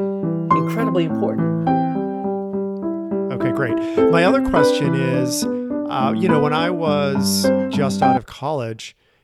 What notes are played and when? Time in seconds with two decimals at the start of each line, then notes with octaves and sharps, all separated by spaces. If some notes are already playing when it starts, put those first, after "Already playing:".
Already playing: G3
0.23 E3
0.51 E3 C6
0.80 C4
1.09 A2
1.38 E3
1.66 C4 G5
1.95 G3
2.24 G3
2.53 G3
2.82 E4
3.11 G3
3.40 E4
3.69 E4
3.97 C4 A4
4.26 C4
4.56 D4 B4
4.84 E3
5.13 D4
5.42 B3
5.70 D4
6.00 A2
6.28 B3 B4
6.58 D4
6.86 G2
7.15 G2
7.44 C4 C5
7.73 G2
8.02 C4 G5